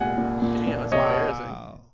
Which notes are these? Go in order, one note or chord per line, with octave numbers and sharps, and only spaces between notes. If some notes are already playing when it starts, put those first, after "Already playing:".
Already playing: C2 A#2 G#3 F#5 G#5
A#2
A#2
A#2
C2 C#5 D#5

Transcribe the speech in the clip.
Damn, that's embarrassing.